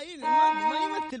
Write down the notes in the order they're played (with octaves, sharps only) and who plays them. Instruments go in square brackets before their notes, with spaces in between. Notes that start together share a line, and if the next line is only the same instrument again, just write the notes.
[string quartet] D#4